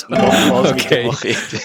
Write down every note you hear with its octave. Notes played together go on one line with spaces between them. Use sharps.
A3 B3 C#4 G4